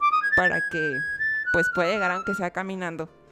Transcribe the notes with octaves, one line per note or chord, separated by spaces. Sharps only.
D6
D#6
G#6
A6
A6
G#6
G6
G#6
A6
F#6
F6
E6
F6
E6
F6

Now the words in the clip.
para que pues pueda llegar aunque sea caminando.